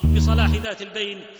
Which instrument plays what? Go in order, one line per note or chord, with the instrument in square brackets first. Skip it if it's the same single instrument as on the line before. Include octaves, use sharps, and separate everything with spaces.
[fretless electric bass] D#2